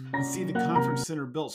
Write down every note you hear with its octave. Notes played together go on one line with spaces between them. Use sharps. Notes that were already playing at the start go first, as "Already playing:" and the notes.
Already playing: C3
C#4 A#5 A#6
F#3
A#3 F#5 F#6
C3 A#4 A#5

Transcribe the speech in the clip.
and see the conference center built.